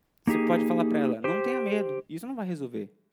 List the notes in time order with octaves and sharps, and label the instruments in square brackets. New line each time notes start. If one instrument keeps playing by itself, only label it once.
[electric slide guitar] A#3 D#4 G4 G#4
G4 C5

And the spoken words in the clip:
Você pode falar para ela: não tenha medo, isso não vai resolver.